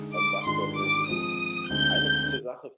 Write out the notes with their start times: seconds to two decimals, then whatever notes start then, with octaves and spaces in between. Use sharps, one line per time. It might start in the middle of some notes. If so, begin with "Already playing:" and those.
Already playing: D3 G#3 D#4 G#4
0.15 D6
0.46 G#2 D#3 G#3 D4 F4 C6
0.77 D6
1.07 F3 G#3 C4 D#6
1.69 D2 D3 G#3 C4 D#4 G6